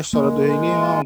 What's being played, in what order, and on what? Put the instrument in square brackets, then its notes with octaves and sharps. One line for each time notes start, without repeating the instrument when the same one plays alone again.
[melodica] G#3 [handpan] A#3
[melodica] G#3
F4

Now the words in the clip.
história do Rei Leão,